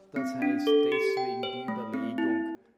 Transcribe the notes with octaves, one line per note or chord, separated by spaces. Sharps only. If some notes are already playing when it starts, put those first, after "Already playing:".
C4
D4
A4
G4
G5
C5
A3
C4
E4